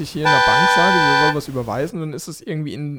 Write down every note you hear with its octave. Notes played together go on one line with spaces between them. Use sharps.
B4 G5 A5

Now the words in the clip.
ich hier in der Bank sage, sie soll was überweisen, dann ist es irgendwie in,